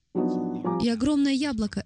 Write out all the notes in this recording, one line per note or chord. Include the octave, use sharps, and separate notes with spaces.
F3 F#3 B3 D4 D#4 F#4
F3 G3 C4 G#5 A#5 D6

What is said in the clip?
И огромное яблоко.